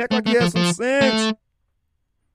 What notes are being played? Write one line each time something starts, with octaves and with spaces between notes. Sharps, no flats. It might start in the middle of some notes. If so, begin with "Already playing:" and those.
A3
A3
F3
F3
A3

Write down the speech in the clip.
Act like you have some sense.